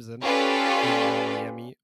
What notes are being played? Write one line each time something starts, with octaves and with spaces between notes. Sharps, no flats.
C#4 F4 G4 A4 B4 D5